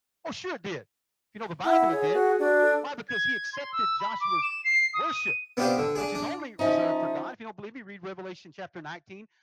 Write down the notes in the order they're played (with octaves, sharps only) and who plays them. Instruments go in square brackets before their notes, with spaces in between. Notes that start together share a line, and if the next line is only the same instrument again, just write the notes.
[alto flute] E4 [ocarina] F#5
[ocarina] G#4 [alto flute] C#5
[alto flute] F#4
[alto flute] D4 [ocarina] F#4
[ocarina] A4
[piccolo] G#6
C6
E6
B5
D6
E7
C7
D#6
D#7
[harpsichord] B3 C4 D4 F4 G4 C5
D3
D4 G#4
D4
[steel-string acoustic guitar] F3 C#4 D#4 [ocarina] E5